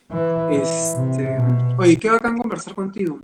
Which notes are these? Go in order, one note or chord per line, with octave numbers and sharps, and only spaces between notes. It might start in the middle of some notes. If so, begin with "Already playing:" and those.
E3
E3
C3
B2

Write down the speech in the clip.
Este, oye, qué bacán conversar contigo.